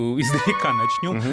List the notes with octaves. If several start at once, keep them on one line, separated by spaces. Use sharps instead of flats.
A#5
D5
B4
C#6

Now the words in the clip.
издалека начнем. Да.